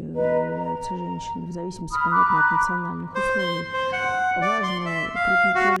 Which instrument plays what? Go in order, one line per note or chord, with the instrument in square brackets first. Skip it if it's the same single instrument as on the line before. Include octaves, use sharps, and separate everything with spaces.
[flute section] B4 D#5 A#5
A#5
B5 D#6 F6
A#5 B5 D6 F#6
[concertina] C5
C6
C5
F#5
D5
C6
E5
F5
F#4